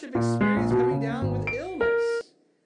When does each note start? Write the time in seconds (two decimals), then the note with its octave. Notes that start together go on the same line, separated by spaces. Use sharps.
0.15 A#2
0.41 G#3
0.56 A#1
0.71 B2
0.91 C#3
1.09 A#3
1.22 G#1
1.47 D7
1.81 A#4